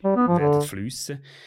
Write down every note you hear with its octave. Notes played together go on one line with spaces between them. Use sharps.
G3
B3
F3
D3